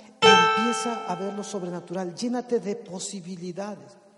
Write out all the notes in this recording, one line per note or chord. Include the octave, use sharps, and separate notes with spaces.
A4 G5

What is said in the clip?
y empieza a ver lo sobrenatural. Llénate de posibilidades.